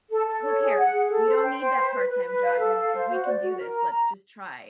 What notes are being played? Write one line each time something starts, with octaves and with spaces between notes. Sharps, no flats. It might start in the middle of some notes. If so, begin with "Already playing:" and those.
A4
A4
C#5
G#4
F#5
G#4
A4
C5
G5
C5
B4
B4
B4
B4
F5
A4
F5
C5
F#4
D5
F#4
A#4
A#5
A#5